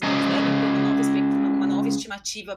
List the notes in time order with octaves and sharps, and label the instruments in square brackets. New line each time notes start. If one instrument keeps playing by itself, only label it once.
[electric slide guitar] G#3 C#4 C5 D#5 A#5